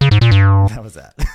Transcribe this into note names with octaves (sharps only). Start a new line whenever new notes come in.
C#3
G#2
A#2
G2